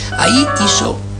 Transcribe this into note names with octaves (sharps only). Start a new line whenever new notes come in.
F#5
E5
D5
C#5
G4 B4